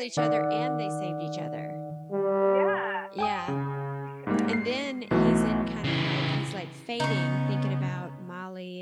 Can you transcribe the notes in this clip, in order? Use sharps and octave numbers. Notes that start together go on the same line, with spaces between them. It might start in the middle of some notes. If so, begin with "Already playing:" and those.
D#3 D5 F#5
G3
G5 G#5 D#6
C#3
G#2 G3 A#3
C7
B1 B2 E3 F#3 A3
C#3 E3
C#3 B3 C#4 D#4 C#6